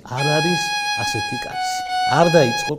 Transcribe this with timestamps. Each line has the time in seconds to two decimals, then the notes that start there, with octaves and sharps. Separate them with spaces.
0.18 G#5
1.53 F#5
1.88 F#5
2.23 G#5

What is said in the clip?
არ არის ასეთი კაცი. არ დაიწყო